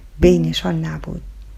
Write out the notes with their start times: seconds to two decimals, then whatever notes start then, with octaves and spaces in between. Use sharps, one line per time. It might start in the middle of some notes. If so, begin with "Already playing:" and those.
0.22 B3